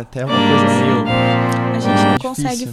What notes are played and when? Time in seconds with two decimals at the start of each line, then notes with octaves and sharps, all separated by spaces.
0.28 G#2 G3 A#3 D4 D5
1.05 A#2 F3 C4 F5
1.83 G#2 G3 A#3 D4 G5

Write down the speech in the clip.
Até é uma coisa meio... Sim. A gente não é consegue difícil, né?